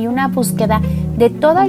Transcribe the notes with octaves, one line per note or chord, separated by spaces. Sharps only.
F#3
D#3
D#2
F#3
A#2